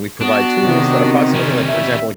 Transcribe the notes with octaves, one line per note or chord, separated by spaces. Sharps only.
B3 D4 F#4
C3 D#3
G3 C#4
E5